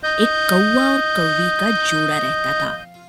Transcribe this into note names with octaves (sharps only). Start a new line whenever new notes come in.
D#5 G6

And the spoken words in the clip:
एक कौवा और कौवी का जोड़ा रहता था।